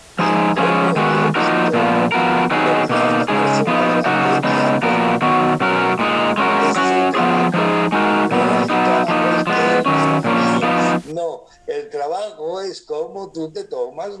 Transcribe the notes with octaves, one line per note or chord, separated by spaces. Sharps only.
F3 G#3 D#4 G#4
F3 G#3 C#4 G#4
D#3 G#3 B3 F#4
F3 A#3 D#4 F#4 A#4
A#2 F3 B3
F3 B3 F#4 A#4
D#3 F#3 B3 D#4 G#4
B2 A#3 D#4
C#3 G#3 D#4 G#4
F3 B3 D#4
C#3 F#3 A#3 D#4 F#4
C#3 G#3 B3 D#4
A#2 F3 B3 F#4 A#4
D#3 F#3 B3 F#4
B2 F#3 C#4 F#4 A#4
A#2 G#3 D#4
G#3 C#4 F#4 A#4
F#3 C#4 F#4
F3 B3 F4 G#4
F3 G#3 D#4 G#4
G#3 D#4 F#4 A#4
A#2 F#3 B3
F#3 B3 D#4
F3 A#3 D#4
F3 G#3 B3
D#3 F#3 C#4
A#2 F3 A#3 C#4
F3 B3 D#4